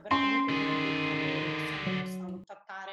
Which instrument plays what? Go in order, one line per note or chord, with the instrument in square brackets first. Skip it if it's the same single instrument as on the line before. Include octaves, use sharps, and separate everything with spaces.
[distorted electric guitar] C4 [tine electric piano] C#4 [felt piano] C6
[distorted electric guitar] D3 G#4 [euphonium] D#3
[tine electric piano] F#3